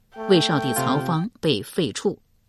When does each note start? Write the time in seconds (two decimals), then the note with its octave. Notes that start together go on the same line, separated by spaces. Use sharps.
0.18 A3 G5
0.76 C3 F4